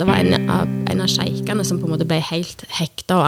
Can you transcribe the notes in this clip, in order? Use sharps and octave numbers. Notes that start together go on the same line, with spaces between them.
C3 G3